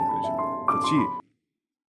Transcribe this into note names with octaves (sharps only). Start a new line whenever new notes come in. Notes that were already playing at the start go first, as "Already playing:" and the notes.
Already playing: G#5 A5
B5
E5
C6
D6
C6
B5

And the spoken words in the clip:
يعني شو- فد شيء.